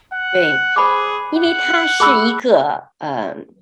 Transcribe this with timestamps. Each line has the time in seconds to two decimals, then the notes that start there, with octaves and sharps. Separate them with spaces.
0.13 F#5
0.76 G#4 C5 B5 D6
1.38 F#5
2.00 G#4 B5 E6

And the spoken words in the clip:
对，因为他是一个呃